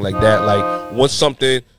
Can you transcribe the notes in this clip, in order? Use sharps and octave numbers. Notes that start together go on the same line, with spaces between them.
F3 D#4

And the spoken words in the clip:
like that. Like once something,